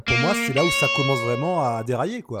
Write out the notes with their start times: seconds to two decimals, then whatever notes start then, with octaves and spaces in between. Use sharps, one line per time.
0.08 A#3
0.58 C#5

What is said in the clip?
pour moi, c'est là où ça commence vraiment à dérailler, quoi.